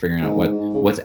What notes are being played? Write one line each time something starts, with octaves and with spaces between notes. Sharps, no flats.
G#2
G#2
C#3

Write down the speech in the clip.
figuring out what what's